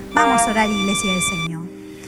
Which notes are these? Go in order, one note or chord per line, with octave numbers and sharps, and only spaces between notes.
A#3 D6